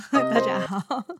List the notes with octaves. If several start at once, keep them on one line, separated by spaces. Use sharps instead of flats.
C3 D#5 D#6
C5 C6